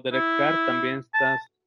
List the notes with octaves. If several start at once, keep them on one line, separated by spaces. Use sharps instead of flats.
E4
A5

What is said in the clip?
Derek Carr también está